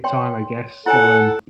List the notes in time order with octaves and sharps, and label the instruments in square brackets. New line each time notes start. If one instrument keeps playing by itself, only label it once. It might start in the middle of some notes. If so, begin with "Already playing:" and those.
[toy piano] C#5 G5 C6
[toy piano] E4 C#5 G#5 [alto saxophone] A4 [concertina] F#5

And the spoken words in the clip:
time, I guess. So um,